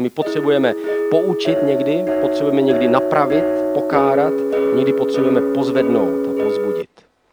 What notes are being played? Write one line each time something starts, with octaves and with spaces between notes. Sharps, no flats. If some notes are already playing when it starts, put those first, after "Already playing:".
E4 G#4 D#5
E4 G#4 D#5
D#4 F#4 C#5 E5
D#4 F#4 C#5 E5
D#4 F#4 C#5 E5
D#4 F#4 C#5 E5
C#4 G#4 B4 D#5
C#4 G#4 B4 D#5
C#4 G#4 B4 D#5
C#4 G#4 B4 D#5
G#4 B4 D#5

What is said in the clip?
my potřebujeme poučit někdy, potřebujeme někdy napravit, pokárat a někdy potřebujeme pozvednout a povzbudit.